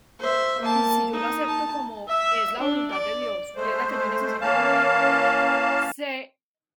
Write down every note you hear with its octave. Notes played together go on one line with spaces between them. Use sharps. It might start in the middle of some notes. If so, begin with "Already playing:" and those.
C5 E5
A#3 A5
D#4
A5
E5
D4
D5
G#3 A3 C5
E3 A#3 C#4 F5 A5